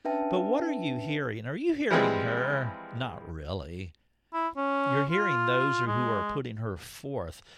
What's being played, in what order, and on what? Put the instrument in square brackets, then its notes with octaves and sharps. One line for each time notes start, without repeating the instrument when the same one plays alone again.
[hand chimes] C#4 D4 B4 E5 G5 A5
[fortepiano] E3 F3 G3 G#3 C4
[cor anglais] E4
C#4
F4
G#3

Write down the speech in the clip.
But what are you hearing? Are you hearing her? Not really. You're hearing those who are putting her forth